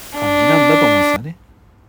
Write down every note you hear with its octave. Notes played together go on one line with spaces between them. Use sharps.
D4